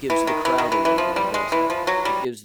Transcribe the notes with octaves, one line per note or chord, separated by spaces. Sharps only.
E3
D#3
E3
D#3
E3
E3
F3
G3
G#3
E3
F3
F#3
G3